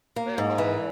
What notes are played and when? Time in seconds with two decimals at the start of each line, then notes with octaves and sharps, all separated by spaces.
0.16 A#3
0.38 G#2
0.58 E3